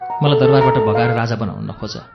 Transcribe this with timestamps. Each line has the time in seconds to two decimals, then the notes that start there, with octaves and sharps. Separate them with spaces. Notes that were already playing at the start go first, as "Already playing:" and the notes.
Already playing: F#5
0.10 A#5
0.26 A4
0.44 A4
0.61 A#5
0.78 A4
0.95 F5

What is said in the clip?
मलाई दरबारबाट भगाएर राजा बनाउन नखोज।